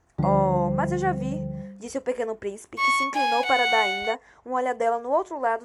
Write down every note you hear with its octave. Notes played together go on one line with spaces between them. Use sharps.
D2 D3 F3 G3 C5
C#6
G#5
F#5